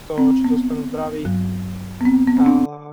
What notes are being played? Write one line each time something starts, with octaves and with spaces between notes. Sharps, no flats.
C4
B3
G2 F#3
B3
C4
B3
C4
D4